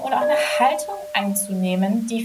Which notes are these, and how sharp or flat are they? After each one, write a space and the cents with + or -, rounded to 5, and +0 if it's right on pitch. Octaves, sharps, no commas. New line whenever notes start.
D5 +35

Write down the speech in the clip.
und auch eine Haltung einzunehmen, die